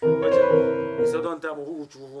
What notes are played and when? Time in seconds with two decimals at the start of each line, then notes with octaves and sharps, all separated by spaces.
0.02 C3 E3 A#4
0.22 C#5
0.31 C5
0.41 B4
0.50 C3 E3 A#4
0.98 B2 A#4